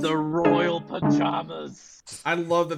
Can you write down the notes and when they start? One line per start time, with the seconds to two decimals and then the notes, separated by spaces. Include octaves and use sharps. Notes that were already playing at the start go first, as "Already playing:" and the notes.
Already playing: G#3 D4
0.45 D3 G#3 D4 G#4 G#5
1.02 D3 G#3 D4